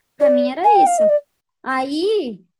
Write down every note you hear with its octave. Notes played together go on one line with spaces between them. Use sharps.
D5
G#5
G5
F5
D#5
D5